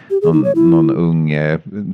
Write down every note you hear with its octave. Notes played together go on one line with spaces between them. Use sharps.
G4
G#4
D#4
C#5
E4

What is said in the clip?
någon, någon ung eh,